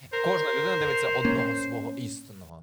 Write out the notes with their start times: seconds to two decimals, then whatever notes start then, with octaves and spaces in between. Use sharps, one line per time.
0.13 A#4 C5
1.25 A#3 C#4